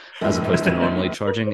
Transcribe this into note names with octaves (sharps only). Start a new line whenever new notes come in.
A#1 F2 A2 G#3 B4 E6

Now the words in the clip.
as opposed to normally charging.